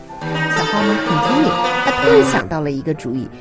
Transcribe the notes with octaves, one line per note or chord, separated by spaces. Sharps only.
D#2
D#4
A4
G#2
A#3
F3
A#3
B3
B3
C3
B2